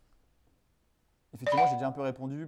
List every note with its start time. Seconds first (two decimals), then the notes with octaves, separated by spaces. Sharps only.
1.47 D5
1.52 B5
1.58 F#5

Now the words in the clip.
Effectivement, j'ai déjà un peu répondu.